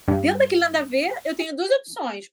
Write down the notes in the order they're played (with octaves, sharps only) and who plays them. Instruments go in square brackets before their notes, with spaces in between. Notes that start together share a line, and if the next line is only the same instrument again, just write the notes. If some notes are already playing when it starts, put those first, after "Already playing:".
[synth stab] G2